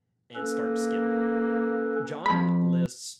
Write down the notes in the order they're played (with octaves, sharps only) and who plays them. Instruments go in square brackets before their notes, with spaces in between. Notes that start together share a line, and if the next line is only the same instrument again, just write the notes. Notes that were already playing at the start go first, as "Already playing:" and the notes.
[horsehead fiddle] A#3 [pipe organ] C#4 A4 B4
[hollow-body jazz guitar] F2 B5